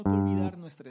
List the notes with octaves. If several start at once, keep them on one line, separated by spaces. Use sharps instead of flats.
G2